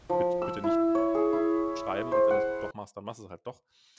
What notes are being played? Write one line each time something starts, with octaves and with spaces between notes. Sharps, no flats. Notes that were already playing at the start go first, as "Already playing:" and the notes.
F3
E6
E4
C#5
G#4
E4
C5
F#5